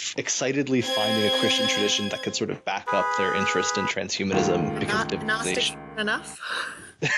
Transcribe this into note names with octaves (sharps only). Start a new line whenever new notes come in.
C4 G#6
G#4 B4 B5
C#2 D#3 A3 F4